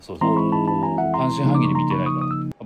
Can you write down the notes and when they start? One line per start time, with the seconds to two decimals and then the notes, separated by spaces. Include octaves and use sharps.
0.21 E3 G#3 C4 E4 A#5 C6
0.37 B5 C#6
0.52 A5 B5
0.67 A5 B5
0.83 G#5 A#5
0.98 E5 F#5
1.14 A#5 C6
1.44 C#3 F3 A#3 D#4
1.55 D6
1.65 C#6
1.75 A#5 C6
1.91 B5 C#6
2.06 C#6 D#6
2.21 D#6
2.31 E6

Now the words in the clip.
そうそう。半信半疑で見てないから。